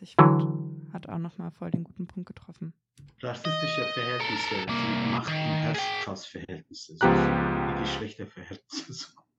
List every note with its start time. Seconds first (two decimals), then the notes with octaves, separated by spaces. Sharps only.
0.19 D3 E3 F#3
3.45 D#5
4.20 A4 A#4
4.68 C2 A#3
5.28 D#3
5.74 G#4 G5
7.01 C#2 F3 B3 G4 A#5 F#6